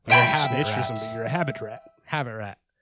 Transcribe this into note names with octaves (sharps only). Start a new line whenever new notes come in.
E5 G5 G#5 B5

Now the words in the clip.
You're you habit snitch or rats. something. You're a habit rat. habit rat.